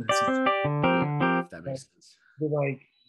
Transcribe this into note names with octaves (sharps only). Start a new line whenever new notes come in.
G4 D5
C4
G4 D5
D3
F3 C4 G4 A#4
D3
F3 C4 G4 A#4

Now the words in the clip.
of the season. Yeah, if that makes sense. But like,